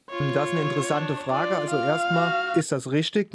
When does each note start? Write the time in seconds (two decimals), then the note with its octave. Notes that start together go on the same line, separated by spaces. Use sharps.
0.10 F4 C#5
0.91 D4
1.31 F4 D5
1.71 F5
2.11 F#4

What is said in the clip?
Das ist eine interessante Frage. Also erstmal ist das richtig.